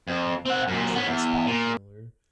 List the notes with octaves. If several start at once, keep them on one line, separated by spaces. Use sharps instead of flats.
F2
C4 F#5
F#2 A#2
B3 C#4
E2
A#2